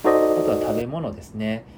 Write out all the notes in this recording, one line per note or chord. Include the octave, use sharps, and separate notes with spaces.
D#4 F#4 A4 C5 D5 D#5